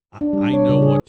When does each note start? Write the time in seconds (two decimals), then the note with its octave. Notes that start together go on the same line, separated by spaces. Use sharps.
0.21 D4
0.33 G3
0.53 C#5
0.69 C#3
0.82 G#4